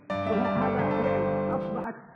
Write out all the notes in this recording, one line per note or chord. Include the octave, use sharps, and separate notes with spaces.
G2 D5
E5
G3
D5
G1
A4
G1 C5
A4
G2 C5
G3
E3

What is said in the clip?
هذا نعمة أصبحت